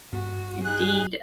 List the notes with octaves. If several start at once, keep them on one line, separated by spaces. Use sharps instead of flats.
G2 B3 F#4
D#4 G#4 F#6